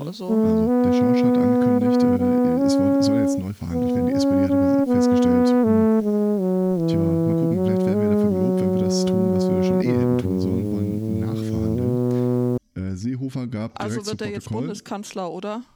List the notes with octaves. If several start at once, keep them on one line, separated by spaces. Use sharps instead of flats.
A3
B3
B3
B3
C#4
B3
C#4
C#4
B3
A3
G#3
F#3
E3
F#3
G#3
F#3
B2
F#2
G#2
A2
B2